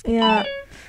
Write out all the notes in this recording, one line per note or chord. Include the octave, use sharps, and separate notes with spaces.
B5
A5
D5
C#5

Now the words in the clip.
Ja.